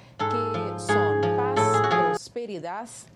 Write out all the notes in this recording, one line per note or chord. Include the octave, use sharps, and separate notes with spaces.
G#2 A4
F3
G#2 G#4
F3
A2 A4
G#4
F#4
F3 G#4